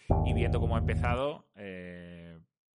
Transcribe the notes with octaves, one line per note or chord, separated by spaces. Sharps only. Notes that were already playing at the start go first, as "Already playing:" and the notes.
G1 D#2